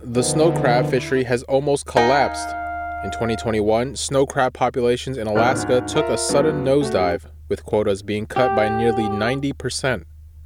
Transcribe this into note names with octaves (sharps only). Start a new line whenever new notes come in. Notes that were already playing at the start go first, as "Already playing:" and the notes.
D3 D#3 F3 B3
E4
D#4 A#4 F5 F#5 G#5 A#5
A#1 A2 D#3 B3 D5 F6
D2 G#2
F4 A#4 E5
G2 D3 F#3 B3
A3 F#4
C#4 G4
G4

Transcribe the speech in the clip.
the snow crab fishery has almost collapsed. In 2021, snow crab populations in Alaska took a sudden nosedive, with quotas being cut by nearly 90%.